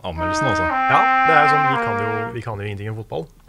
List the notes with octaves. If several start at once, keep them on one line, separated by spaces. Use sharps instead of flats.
D#4
C4
A#3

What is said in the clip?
anmeldelsen. altså. Ja, det er jo sånn, vi kan jo, vi kan jo ingenting om fotball.